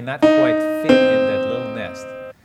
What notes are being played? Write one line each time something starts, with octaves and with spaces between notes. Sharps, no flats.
D#4
C4